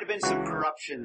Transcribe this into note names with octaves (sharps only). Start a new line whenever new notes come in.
C#2 C#3 E3 F#4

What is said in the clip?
have been some corruption